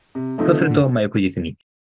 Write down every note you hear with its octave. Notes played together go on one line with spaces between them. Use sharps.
C3
F3 A3 C4 D#4
D3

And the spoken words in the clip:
そうすると、まあ、翌日に、